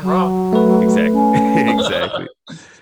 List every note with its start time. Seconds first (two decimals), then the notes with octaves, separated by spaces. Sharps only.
0.02 F#3
0.53 A3 B4
1.13 C#4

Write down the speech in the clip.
than Raw. Exactly, exactly.